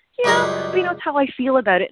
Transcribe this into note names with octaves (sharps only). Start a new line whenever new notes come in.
C#2 F#2 G3 G#4 F#5 C6